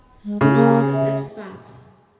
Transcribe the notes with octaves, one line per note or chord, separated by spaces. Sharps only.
G#3
C#3 A3
A#3
E5